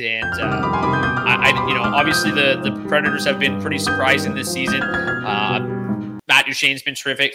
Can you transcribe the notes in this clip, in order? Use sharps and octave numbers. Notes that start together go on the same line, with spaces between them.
F2 G6
F6
C3 D#3 G3 D#6
D6 F6
F2 B5 D6
G#5 C6
C3 D#3 G3 B5 D6
D#6 G6
B2 D#6 G6
D6 F6
G3
C6 D#6
B5
B2 G#5 C6
B5 D6
G3
C6 D#6
G#2 D6 F6
D#6 G6
F3
D#6 G6
G#2
F3
G#2
G3
G#2 D#6 G6
G3
G2
D#3
G3
G2 D#6 G6
D#3 G3
G#2
F3
G#2 D#6 G6
F6 G#6
F3
F6 G#6
B2 F6 G#6
G3
B2
G3
G#2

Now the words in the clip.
and. Uh, I, you know, obviously the the Predators have been pretty surprising this season. Uh, Matt Duchene's been terrific.